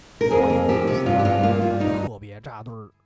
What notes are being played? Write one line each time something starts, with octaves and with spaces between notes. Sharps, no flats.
A#4
F2 G#4
A#3
F3 G4
C3
G2 F4
G4
G2 F4
A#3 F4
G3
G2 D#4